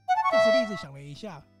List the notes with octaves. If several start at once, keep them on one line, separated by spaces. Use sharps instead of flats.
F#5
A5
C#6
E5